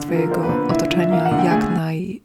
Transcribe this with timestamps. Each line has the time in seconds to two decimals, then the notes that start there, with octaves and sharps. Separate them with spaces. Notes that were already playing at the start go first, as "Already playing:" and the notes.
Already playing: D3
0.08 F3
0.16 A#4
0.29 A#3 C5
0.43 B3 B4
0.49 D3
0.69 D3 E4 E5
0.90 F3
1.00 E5
1.10 A#3 F5
1.26 F#5
1.31 D3
1.39 G5
1.51 A3 G#4 G#5